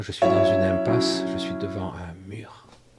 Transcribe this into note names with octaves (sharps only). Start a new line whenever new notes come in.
F#3 C#4 E4 C#5 E5
F#3 C#4 E4